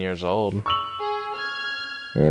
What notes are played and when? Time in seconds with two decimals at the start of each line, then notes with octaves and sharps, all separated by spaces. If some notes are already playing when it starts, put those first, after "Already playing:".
0.66 C#6 E6 F#7
1.00 G#4
1.35 F6 G#6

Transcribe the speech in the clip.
years old, you